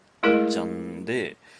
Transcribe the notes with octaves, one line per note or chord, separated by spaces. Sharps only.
G#3 A3 E4 G#4 A#4 D#5